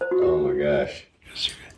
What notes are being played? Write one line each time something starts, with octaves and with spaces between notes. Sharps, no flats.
C5
F#4
G4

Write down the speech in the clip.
Oh my gosh.